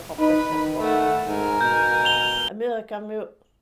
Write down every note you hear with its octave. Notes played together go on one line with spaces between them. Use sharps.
D#4 B4 B5
D#3
A3 F#5
G#2 A#4 G#5
B2 G6
F7 G7